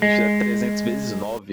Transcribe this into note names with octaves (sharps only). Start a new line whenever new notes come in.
G#3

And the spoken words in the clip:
gente fizer 300 vezes 9,